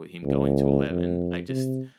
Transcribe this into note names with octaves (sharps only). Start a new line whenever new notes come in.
C#2
F2
C3